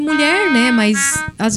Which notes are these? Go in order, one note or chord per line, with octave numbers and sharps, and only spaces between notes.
D#4
C#4
D#4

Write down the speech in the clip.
mulher, né? Mas às